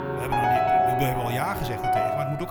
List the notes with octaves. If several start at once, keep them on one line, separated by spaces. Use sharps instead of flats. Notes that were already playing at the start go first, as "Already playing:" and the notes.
Already playing: E2 C#3 F#3
G#2 G#5
F#5
E5
F#5
F#3
G#2
F#3
F#5
G#2 E5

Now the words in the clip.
We hebben, nog niet, we hebben al ja gezegd er tegen, maar het moet ook